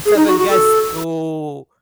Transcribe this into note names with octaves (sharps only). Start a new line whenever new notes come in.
G#4
D#4
F#4
F#4
A4